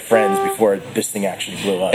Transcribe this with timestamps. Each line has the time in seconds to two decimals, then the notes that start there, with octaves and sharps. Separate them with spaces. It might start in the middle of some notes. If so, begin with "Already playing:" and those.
0.13 G4